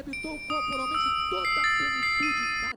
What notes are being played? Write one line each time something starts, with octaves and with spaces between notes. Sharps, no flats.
D7
D#6
D7
E6
C7
A6
C7
D#7
D#7